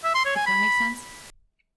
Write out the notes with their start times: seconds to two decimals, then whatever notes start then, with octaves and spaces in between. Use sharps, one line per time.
0.04 E5
0.15 C6
0.25 C#5
0.36 G#5
0.47 B5